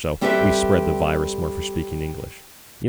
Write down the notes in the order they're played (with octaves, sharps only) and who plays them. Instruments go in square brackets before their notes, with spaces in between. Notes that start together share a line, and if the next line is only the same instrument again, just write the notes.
[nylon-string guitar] G3 C4 G4 A4 B4 E5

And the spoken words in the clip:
so we spread the virus more for speaking English. You